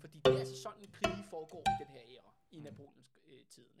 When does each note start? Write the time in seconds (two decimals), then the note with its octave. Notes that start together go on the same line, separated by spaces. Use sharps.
0.26 C3
1.04 E4
1.66 G5